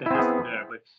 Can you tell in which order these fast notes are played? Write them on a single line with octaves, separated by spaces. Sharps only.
E4 C4 G#4 B3